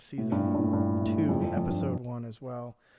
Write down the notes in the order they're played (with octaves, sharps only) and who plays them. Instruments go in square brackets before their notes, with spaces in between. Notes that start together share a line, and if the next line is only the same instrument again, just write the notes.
[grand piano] A2
G2
A#2
G2
A2
G2
A2
F2
F2
F2
G2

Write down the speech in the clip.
season two, episode one as well.